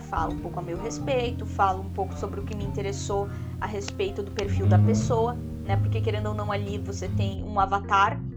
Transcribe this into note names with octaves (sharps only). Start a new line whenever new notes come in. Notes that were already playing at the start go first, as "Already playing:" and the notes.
D3
D#3
C#3
D3
C#3
D3
C#3
C#3
C#3
B2
F#2
G#2
A2
A#2
A2
G#2
G#2